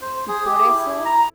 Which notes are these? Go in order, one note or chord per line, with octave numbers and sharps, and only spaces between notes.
C5
G#4
G4
E4
A#5